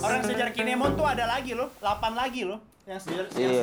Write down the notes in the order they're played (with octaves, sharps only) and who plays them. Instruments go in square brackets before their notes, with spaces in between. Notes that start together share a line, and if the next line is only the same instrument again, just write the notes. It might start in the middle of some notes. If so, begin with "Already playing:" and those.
Already playing: [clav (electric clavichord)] F2 C3 F3
A3
G#3
A3
A3
G1 G2 D#3 F#3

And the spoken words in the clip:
orang yang sejajar Kinemon tuh ada lagi loh, 8 lagi loh yang sejajar yang Iya.